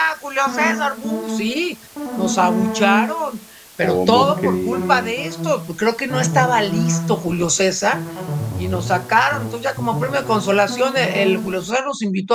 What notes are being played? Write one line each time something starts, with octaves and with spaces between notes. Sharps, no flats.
B3
A3
A3
D4
B3
A3
B3
A3
E3
F#3
F#3
E3
D3
E3
D3
E3
E3
E3
E3
F#3
D3
A2
F#2
F#2
A2
B2
A2
B2
D3
B2
B2
B3
E3
F#3
A3